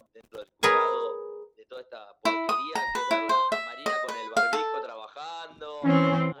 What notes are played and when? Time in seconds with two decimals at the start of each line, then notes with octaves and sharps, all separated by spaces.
0.63 G#4 A#4 B4 C#5 F#5 G#5
2.25 E4
2.49 D#6
2.75 A#5
2.95 B4
3.11 E4
3.29 C5
3.52 E5
3.86 D#5
4.08 B4
4.37 F5
4.53 A4
5.83 E3 C4 C#4 C#5